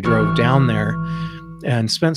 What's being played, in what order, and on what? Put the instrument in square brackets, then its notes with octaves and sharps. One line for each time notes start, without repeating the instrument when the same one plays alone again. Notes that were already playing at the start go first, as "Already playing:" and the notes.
[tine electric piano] G#1 E3 C#6 F6